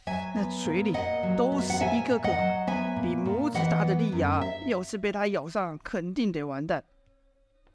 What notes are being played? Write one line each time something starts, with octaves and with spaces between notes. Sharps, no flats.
F#3 E5 G#5
B3
A#2
A#2 D#5 F#5
F#3
B3
E5
F#5
A#2 E5 G#5
A#2
D#5 F#5
F#3
B3 E5 G#5
A#2
A#2
E3 D#5 F#5
B3
F#2
E5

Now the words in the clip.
那嘴里都是一个个比拇指大的利牙，要是被他咬上，肯定得完蛋。